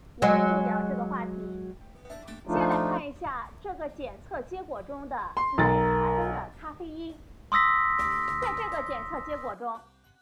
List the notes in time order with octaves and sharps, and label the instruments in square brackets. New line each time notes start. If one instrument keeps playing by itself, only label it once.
[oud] F#3 G#3
[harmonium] F3 A3 D4 D#4 F4
[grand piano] C6
[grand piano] B1 A6 [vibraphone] A#4 A#5
[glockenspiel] C6 D#6 E6 A#6 B6